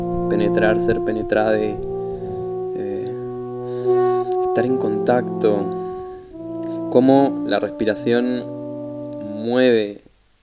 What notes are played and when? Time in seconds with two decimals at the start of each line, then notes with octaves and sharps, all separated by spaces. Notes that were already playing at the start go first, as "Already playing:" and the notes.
Already playing: A#2 F3 F4
1.35 A#2 F3 F#4
1.78 G4
2.19 F#4
3.01 B2
3.84 F#4
4.25 F#4
4.66 A2 F3 G4
5.08 F#4
6.32 A#2 F3 E4
7.14 D4
7.55 D4
7.97 B2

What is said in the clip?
penetrar, ser penetrade, eh, estar en contacto, cómo la respiración mueve